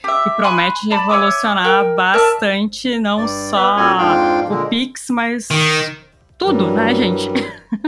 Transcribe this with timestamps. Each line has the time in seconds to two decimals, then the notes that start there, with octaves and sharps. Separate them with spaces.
0.04 G4 E5
0.44 G#5 B5 C6 F#6
0.91 D5 A5 B5
1.09 C#5 E5 G#5 D6
1.64 A#4 G5
2.14 A#4 D5 E5 A5
3.17 G2 D5
3.56 B3 B4 E5
3.77 A#2 C#4 F#4 A4 C#5 G#5
3.98 F2 G#2 D4 F4 F5 G5
4.49 A#2 D3 G#3
5.51 D#3
6.43 G2 E3 F#3 G3 A#4